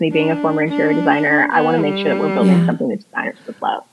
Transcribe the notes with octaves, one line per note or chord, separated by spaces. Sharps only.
D4
D4
B3
G3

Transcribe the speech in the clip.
Me being a former interior designer, I want to make sure that we're building yeah. something that designers would love.